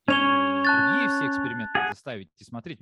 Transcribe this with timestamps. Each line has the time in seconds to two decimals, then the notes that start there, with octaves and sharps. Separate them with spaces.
0.08 C#4 C#5 G#6 F7 G7
0.65 A5 F#6 A6
1.75 G#4 F#5 G#5